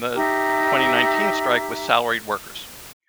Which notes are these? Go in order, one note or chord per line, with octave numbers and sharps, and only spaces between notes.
D#4 G4 E5 A#5